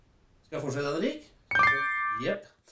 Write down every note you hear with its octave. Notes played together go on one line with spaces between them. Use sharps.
D6 G6 A6 C7 C#7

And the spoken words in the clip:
Skal jeg fortsette, Henrik? Kjør på. Jepp.